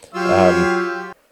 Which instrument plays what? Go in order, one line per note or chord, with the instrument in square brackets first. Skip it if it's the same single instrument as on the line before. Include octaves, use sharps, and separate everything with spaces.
[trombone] F#3 [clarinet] F4 [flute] G4 [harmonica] C#5 F5 E6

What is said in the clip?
um,